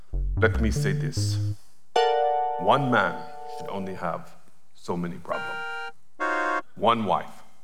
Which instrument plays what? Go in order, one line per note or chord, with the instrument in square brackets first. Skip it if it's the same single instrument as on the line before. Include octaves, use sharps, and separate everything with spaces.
[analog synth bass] F#1
G2
C2
D3
G#2
[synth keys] A4 A#4 D5 F5 F#5 A5
[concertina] A#4 G5 F6
D#4 F4 F#4 C5 C#5 F5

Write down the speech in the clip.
let me say this. One man should only have so many problems. One wife,